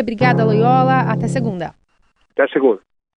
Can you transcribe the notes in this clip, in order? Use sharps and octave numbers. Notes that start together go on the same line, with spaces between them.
C#3 F3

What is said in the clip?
Obrigada, Loyola. Até segunda. Até segunda.